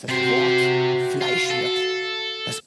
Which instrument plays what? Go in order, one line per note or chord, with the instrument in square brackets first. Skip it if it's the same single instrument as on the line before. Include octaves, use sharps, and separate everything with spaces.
[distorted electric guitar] C3 C5 [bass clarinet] F#4
[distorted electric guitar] F4
A4